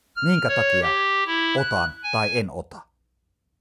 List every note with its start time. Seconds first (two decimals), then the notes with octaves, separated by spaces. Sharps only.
0.16 F6
0.48 C#5
0.82 G4
1.26 E4
1.57 F#6
2.03 G#5